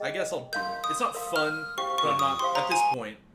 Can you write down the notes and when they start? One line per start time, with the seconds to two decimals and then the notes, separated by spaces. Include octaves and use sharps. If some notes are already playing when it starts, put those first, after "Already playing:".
Already playing: G#4 D#5 G5
0.52 A#4 F5 C6 G6
0.84 D#6
1.15 A#4 F5 C6
1.36 F6
1.78 C#4 G4 C5 F5 C#6
1.98 C#6
2.19 D#6
2.39 C#4 G4 C5 F5 C6
2.55 A#5
2.72 G#5